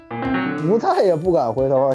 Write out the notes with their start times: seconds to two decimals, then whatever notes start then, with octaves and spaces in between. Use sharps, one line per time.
0.11 A#2
0.22 C4
0.34 F#3
0.46 D3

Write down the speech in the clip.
不在也不敢回头啊！